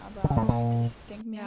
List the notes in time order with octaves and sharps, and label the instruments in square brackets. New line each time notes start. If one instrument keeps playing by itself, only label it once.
[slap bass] D3
C#3
A2
A3
A#2